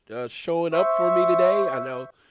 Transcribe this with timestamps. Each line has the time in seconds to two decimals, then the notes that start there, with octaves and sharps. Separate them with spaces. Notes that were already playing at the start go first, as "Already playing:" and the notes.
0.73 C5 E5 C#6